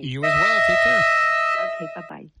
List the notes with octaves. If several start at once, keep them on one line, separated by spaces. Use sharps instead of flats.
D#5 E5